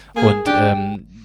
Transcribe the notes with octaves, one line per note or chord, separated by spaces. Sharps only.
A#3 G#4
D4 G4